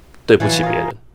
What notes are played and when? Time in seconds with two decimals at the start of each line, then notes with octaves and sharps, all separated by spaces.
0.40 E3 F#3 F5 G#5 A5
0.63 F4 G#4 A#4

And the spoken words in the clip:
对不起别人，